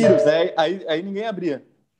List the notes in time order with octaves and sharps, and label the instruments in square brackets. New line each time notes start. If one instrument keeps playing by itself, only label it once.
[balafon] A4 D5 D#5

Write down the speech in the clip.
vírus, né? Aí, aí ninguém abria.